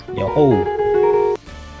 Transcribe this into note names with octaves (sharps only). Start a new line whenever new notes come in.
F#4
B4
A#4
F#4
G#4
G#4
G#4
F#4
A#4
A#4